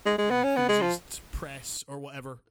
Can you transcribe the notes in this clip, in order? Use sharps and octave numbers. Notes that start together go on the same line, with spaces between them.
G#3
G#3
B3
C#4
B3
G#3
F3